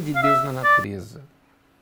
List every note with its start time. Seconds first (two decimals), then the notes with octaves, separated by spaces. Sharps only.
0.15 F5
0.23 E5
0.64 D5